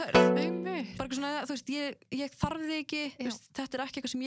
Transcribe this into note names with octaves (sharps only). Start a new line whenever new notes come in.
F#3 B3 A4 B4 E5 F#5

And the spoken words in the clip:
Einmitt. Bara svona, þú veist, ég, ég þarf þig ekki veist, þetta er ekki eitthvað sem